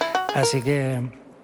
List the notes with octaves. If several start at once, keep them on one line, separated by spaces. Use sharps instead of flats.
E4
F#4
G#4
A#4